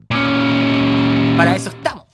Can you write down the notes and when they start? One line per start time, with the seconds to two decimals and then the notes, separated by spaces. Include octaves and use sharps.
0.11 A#2 C#4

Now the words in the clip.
Para eso estamos.